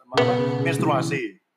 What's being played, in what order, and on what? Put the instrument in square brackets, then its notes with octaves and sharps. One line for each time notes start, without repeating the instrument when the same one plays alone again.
[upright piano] C#3
[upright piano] B2 [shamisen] B3
[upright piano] C#3
C#3
E3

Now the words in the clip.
apa menstruasi.